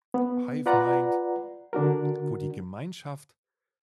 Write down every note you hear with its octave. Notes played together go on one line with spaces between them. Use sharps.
B3
F4 B4 D5 F#5 A#5
D3 D4 F#4 A#4